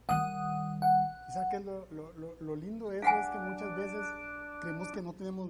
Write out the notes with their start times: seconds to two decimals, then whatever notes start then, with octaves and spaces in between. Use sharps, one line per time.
0.09 D#3 G3 F#5 D#6
0.82 F#5
3.02 D4 F5 F#5 G#5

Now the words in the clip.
¿Y sabe qué lo, lo lindo de eso? Es que muchas veces creemos que no tenemos